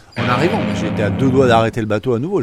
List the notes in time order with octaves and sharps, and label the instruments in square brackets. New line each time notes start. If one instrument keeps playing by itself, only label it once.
[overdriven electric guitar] F2 G#2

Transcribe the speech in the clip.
en arrivant. Mais j'étais à deux doigts d'arrêter le bateau à nouveau.